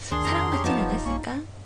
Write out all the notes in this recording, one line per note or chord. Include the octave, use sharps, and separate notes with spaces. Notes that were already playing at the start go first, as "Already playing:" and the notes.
D2 D#3 D4 G#4 C6
F2 A#4 G5 A#5
G4 C#5
F3 B3 D#4 F4 A5
E1
A#1 A#3 C#4 C#6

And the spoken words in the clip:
사랑받진 않았을까?